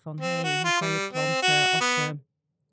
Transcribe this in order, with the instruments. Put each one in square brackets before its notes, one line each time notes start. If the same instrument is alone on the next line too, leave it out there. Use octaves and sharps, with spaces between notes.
[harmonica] C4
F#4
F4
G3
C4
F#4
B3